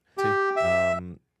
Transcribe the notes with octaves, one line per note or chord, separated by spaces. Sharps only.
G4
E5